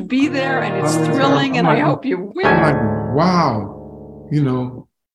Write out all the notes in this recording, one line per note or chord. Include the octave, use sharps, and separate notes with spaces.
A#2 D#3 F4
D2 G#2 A3 C#4 G#5